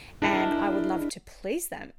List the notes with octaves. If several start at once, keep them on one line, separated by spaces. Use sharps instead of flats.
D4 E4 G#4 A#4 D#5